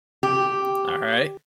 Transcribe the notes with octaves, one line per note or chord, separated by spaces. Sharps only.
G4